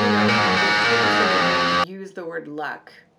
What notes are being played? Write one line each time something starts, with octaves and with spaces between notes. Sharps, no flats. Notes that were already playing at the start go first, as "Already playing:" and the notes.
Already playing: G#2
A#2
G#2
F#2
G#2
A#2
G#2
F#2
F2